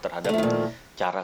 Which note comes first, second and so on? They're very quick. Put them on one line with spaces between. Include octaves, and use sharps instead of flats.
D3 A3 F3 D#3 A#2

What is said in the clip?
terhadap cara